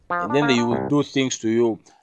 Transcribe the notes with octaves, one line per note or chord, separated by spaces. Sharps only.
F3
D4
A#3
D4
C2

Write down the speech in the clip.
and then they will do things to you